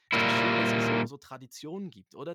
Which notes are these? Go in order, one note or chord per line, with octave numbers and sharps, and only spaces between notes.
A#2 G3 A#3 E4